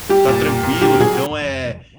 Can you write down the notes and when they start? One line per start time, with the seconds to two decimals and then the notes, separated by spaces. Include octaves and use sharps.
0.09 G3 G4
0.28 A#2
0.46 A#2
0.63 A#2
0.81 D3 G4
1.00 F#3 G#4